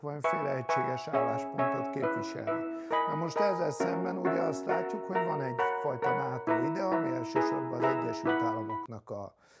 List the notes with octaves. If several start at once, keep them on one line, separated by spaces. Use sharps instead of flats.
B4 E5 G#5 C#6
B4 E5 G#5 C#6
C#4 G#4 C#5 E5 G#5
C#4 G#4 C#5 E5 G#5
E4 B4 E5
E4 B4 E5
A#4 D#5 G#5 B5
A#4 D#5 G#5 B5
C#4 F#4 A#4 E5
C#4 F#4 A#4 E5
F#4 A#4 E5 A#5
F#4 A#4 E5 A#5
A#4 C#5 F#5 B5
A#4 C#5 F#5 B5
E4 B4 E5 A#5
E4 B4 E5 A#5
E4 G#4 B4 E5 A#5
E4 G#4 B4 E5 A#5
E4 B4 F#5 B5
B5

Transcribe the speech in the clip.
valamiféle egységes álláspontot képviselni. Na most ezzel szemben ugye azt látjuk, hogy van egyfajta NATO ide, ami elsősorban az Egyesült Államoknak a,